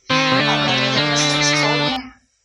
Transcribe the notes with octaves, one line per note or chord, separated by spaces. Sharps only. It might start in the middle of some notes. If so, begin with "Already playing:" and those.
D#3 C4
C3
D3 A3
C3 A3
D3 A#3
C4
D4
D#4
D4